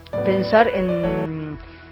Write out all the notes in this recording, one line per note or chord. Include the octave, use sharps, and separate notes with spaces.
A2 F#3 B3 D5
B4
C#5
D5
F#3 A3 C#5